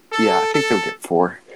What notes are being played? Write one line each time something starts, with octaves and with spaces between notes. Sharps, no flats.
A4
A4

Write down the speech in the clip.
yeah, I think they'll get four.